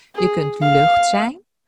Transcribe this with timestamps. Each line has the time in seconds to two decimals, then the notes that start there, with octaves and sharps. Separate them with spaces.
0.15 G#4
0.61 F5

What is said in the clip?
Je kunt lucht zijn.